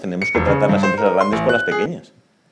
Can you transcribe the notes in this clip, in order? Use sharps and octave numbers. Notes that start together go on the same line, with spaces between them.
C#7
E1
C#3
G2
C5
A#4
C6
A1
F#6
G#4